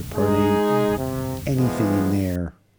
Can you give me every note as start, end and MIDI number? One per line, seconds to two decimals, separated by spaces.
0.15 0.96 56
0.15 0.96 63
0.15 0.96 68
0.97 1.35 48
1.57 2.20 40
1.57 2.20 44
1.57 2.20 52
1.57 2.20 53
1.57 2.20 56
1.57 2.20 59